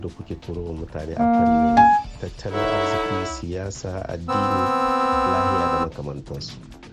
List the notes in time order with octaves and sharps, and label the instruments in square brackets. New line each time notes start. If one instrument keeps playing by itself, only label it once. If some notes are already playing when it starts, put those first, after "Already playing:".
[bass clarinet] A#3
[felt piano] G#5
[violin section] D#4 E5 [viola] E4 [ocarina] A4 [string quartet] C#5 F#5
[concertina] B3 C4 E6